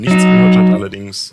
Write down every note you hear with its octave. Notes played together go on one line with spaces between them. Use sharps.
F#3 D#4